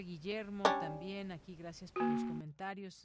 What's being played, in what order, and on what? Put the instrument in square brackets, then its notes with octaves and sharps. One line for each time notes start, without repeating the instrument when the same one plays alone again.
[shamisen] G3 C#4 D4
[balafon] A#3 F#4